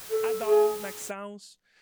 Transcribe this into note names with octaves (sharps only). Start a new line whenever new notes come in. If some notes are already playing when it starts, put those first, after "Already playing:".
A4
G#4